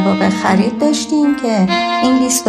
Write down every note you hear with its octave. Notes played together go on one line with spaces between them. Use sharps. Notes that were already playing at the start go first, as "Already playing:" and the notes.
Already playing: D#4
A3
A3
A#3
C4
A#3 F4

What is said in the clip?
واقع خرید داشتیم که این لیست